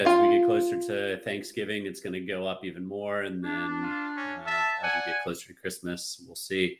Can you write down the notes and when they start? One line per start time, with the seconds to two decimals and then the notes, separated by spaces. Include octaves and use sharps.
0.05 F4 F5
3.44 D4
3.83 F4
4.17 C#4
4.46 E5 A5
4.83 D5 F#5 G#5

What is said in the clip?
As we get closer to Thanksgiving, it's going to go up even more. And then uh, as we get closer to Christmas, we'll see.